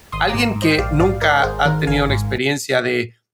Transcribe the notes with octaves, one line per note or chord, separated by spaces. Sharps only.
G#1 C6 D#6
A#5 D6
G#2
G#2
C5 D#5
G5
A#1 D5 F5
G#2 D5 F5
G#2 A#4 D5
G#1 G#4 C5
D#3 A#4
G#1 F5 G#5
G#2